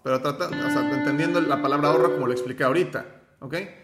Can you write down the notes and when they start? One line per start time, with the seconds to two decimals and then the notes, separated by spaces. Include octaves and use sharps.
0.53 D4
1.84 F#4 B4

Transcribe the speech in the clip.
Pero trata, o sea, entendiendo la palabra ahorro como lo expliqué ahorita, ¿ok?